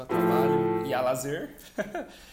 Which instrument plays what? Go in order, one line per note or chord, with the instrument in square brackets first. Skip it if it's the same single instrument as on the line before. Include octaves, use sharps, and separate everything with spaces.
[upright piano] A2 F3 A3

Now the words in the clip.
a trabalho e a lazer.